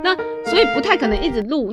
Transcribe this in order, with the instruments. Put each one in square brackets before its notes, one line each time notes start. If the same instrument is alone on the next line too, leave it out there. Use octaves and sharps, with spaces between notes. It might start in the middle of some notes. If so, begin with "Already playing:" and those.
Already playing: [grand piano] D#4
A#4
[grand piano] A3 [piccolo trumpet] F5
[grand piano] A#4
G4